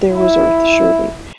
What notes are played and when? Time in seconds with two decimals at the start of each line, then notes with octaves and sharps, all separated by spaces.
0.10 E4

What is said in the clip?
there was earth, surely,